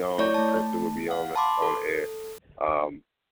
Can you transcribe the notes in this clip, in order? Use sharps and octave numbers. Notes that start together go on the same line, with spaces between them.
A3 E4 C#5 D5 C#6 G6
A3 A5
F5 F#5
A5 B5 C6 D6
A4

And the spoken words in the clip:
on. Princeton will be on on air. Um,